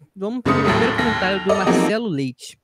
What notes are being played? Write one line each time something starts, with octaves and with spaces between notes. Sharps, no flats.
F#1 C#3 G#3 A3 D#6 C#7
A#1 D#2 A2 F#3 A3
D#2 A#6
F7
A4 D5 D#5
F3 F#3 G#3 A#3 C4 D#4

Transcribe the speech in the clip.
vamos pro primeiro comentário do Marcelo Leite.